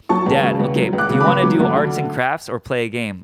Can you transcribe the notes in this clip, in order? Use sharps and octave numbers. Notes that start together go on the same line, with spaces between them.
F#3 A5 C#6
C#2
C#3
C#2
F#3
C#2
D6 F#6
C#3
B5 D6
C#2
F#3
D2
D3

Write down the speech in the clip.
Dad, okay, do you want to do arts and crafts or play a game?